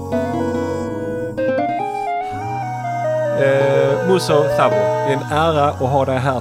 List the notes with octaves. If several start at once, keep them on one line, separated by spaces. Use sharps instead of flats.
B3 E5
F5
E4
B4
E4
D#4 C5
C4
D4 F5
D#4
G#4 G5
G5
F5
F#5
G5
F#5
F5
D#5
D5
G#4
A4
A#4
A4 C5
B4
C#5
C#5
D5
D#5
A4 D#5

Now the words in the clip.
Eh, Muso Thabo, det är en ära att ha dig här.